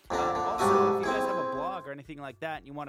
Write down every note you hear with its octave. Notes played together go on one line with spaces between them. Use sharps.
F2 D3 D4 A#5
D3
G#2 G3 D4 F#4 E5 D#6
C4 E4 G#4